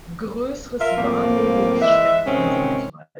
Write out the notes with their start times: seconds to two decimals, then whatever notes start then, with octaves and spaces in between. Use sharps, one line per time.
0.80 F4 A#4 E5
0.96 A2 F3 A#3 C4
1.81 E3 G#3 E5
2.26 G#2 C3 D#3 C4 C#4